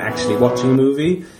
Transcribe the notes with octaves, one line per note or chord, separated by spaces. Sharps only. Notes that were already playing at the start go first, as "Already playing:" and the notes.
Already playing: A1
E3 B3
B3
B2 F#3